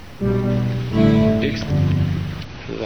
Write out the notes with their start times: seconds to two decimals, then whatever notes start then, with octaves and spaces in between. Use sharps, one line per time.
0.22 B1 B2 G3
0.93 A1 G2 D3 A3 E4
1.64 G1 F2 D3